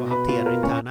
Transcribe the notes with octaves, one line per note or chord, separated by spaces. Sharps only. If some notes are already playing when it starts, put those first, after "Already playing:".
Already playing: B2
B4 B5
B2 F4 F5
A#4
A#2 C#4 C#5